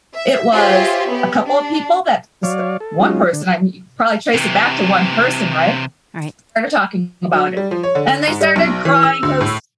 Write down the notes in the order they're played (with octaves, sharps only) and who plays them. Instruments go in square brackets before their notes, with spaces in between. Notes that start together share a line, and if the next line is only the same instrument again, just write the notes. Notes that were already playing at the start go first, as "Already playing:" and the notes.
[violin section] E5
F4 G4 G#4 C5 C#5 E5
B3 G4
D4
[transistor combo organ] F#3 C#5 D5 F5
A4
F#3 G#3 C#4 D#4 F4
D3
[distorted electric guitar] C3 E3
[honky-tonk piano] F#3
G3
F3
C#5
D3
G#2
G3
B1
E3
E6
D2
A2